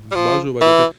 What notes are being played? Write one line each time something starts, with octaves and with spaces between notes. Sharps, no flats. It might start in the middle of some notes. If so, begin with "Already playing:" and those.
G3
F3
E3